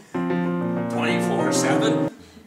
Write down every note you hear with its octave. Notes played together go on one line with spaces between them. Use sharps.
F3 C4
F3
F3
A#2
A#2
A#2
F3
F3
C3 D#4
C#4
C3 C4
C#4
D#3
D#3